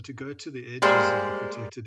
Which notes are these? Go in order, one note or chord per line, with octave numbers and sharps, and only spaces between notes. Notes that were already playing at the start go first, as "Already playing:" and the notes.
G3 G#3 A#3 C5